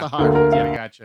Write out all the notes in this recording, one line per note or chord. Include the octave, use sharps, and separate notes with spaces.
D2 D3 A#3
A#4
F5